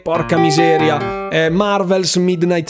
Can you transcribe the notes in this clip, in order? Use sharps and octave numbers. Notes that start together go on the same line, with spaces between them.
A#2
G4
G4
A#2
G3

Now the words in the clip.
porca miseria eh, Marvel's Midnight